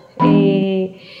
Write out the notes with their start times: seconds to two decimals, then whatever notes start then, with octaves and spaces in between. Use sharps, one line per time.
0.20 E3 G#3 B3 D4 B5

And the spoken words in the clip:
eh,